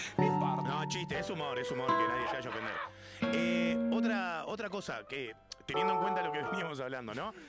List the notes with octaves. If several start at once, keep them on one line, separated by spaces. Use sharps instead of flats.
D3 F#3 A5 A#5
B4
E4 C6
A#3 C#5
F#3 A4 D6
F#4 D5 F#5
A#4 D5 D#5 F5